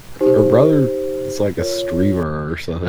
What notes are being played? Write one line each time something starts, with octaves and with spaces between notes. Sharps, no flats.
D#4 G4 C5
F4 A#4 C#5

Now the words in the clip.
Okay, Her cool. brother is like a streamer or something.